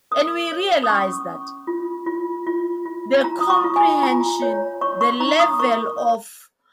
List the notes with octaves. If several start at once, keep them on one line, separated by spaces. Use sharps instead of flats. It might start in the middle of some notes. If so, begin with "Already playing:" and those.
A#4 D#6
C#5
D#6
C#4 C#6
C#4
F4
F4
F4
F4
F4 A#5
D#6
C#6
F4
G#5
F4 A#5
C#5
C#5 C#6
C#6
D#4 A#5
D#6
A#4 C#6
C#5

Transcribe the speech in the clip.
And we realize that the comprehension the level of